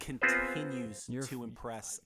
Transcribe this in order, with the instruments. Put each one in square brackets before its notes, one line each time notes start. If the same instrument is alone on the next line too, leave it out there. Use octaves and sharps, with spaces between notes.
[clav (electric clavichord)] B3 C4 F4 G#4 B4 C5